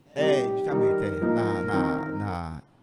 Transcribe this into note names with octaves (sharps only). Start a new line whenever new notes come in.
C3 G3 D#4 G4
D#3 G3 D#4 A#4
F3 A#3 D#4
D#3 C4 D#4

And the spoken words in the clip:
É, justamente, é. Na, na, na,